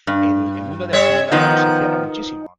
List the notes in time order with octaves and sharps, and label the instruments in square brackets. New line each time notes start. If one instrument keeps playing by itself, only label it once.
[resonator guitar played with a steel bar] G2
[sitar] G3 C#5 E5
[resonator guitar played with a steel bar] D#3 F3 B3 [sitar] D#4